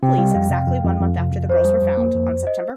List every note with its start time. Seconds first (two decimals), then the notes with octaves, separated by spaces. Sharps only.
0.03 C3 G5
0.18 G3 F5
0.30 D#5
0.35 F2 F5
0.50 C3 F5
0.67 F2
0.84 F2
1.01 F2
1.17 C3
1.33 F2
1.49 F2 C5
1.65 G3
1.81 F2
1.97 A#3
2.15 F2
2.31 F2
2.47 D#5